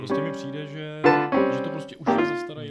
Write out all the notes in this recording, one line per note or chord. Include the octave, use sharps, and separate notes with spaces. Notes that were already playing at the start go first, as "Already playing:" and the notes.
G3 C#4
D3 F4 A4 B4 A5
G3 C4 C#4
G#1 A#3 G4
F4